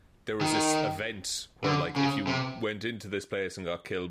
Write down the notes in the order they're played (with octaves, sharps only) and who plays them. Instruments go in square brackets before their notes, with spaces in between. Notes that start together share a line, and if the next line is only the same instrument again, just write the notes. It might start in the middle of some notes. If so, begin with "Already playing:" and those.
[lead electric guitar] D#3
D3
C#3
C3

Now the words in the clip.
there was this event where, like, if you went into this place and got killed